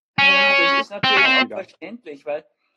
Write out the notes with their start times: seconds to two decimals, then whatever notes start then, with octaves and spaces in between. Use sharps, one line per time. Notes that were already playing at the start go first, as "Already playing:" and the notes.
0.18 C#4
1.04 C4
1.17 C#4
1.26 C4